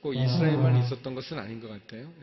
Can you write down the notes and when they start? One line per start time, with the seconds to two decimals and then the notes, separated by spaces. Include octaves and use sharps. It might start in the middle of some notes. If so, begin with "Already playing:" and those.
0.15 C3
0.25 B2
0.35 F3
0.41 D#3
0.48 D3
0.56 C3
0.64 B2